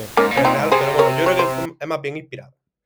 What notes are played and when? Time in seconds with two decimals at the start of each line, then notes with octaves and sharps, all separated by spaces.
0.17 G#2 A#3 C#4
0.31 A#2
0.37 C#4
0.44 A#2 C4 D#4
0.59 G#2
0.72 C3 G#4 C5
0.99 A#4 C#5
1.26 C#5
1.39 C5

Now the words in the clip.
la historia real, pero bueno, yo creo que fue, es más bien inspirada.